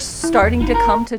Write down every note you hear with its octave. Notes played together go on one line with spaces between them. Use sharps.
E4
E2
G1 D#4 F4
A#4 A#5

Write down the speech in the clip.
starting to come to